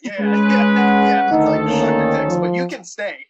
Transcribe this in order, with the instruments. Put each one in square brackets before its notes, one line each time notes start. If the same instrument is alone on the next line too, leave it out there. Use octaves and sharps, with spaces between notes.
[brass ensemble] G#3 C#4 B4
[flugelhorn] F#5
[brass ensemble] D2 D#3 A4 [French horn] D#4
[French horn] A#3 [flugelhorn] C#4
[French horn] F3